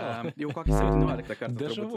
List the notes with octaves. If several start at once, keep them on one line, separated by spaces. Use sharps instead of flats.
G#1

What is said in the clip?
A, jau kokį 17 kartą